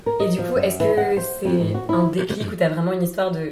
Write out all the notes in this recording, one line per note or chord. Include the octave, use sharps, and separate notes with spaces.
A#4
D#5
F3
F#2
E3
F#5
C5
F2
G#2
F#4
E4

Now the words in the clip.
Et du coup, est-ce que c'est un déclic où tu as vraiment une histoire de